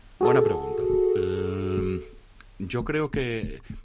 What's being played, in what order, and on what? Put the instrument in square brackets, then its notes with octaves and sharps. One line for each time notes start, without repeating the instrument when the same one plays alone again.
[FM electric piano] F#4 G#4 A4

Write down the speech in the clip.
Buena pregunta. Em, yo creo que,